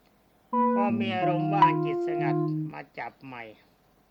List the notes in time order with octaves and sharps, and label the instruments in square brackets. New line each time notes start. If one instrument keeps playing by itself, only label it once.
[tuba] A#3 [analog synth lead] B4
[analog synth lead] A2
[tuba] D#3 [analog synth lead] F4
[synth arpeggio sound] B5
[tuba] D#3